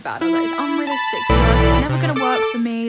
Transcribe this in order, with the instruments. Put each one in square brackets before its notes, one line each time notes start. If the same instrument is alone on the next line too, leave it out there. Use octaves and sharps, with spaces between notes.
[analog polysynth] E4
A5 B5
B1 A2 E3 A4 D5 B5
C3
A4 D6